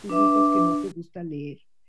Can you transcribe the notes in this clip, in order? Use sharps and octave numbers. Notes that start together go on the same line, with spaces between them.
D4 B4 E5 D6